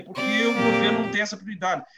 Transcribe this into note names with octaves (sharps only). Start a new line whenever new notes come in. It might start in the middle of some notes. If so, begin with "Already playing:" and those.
C4 D5
F2 A#2 A#3 G4